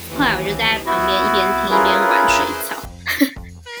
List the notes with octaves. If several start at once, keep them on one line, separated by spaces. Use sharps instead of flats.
D#2 E3
B3 E4 F#4
C#4 E4 F4 G#4 A#4 B4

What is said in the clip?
后来我就在旁边一边听一边玩水草。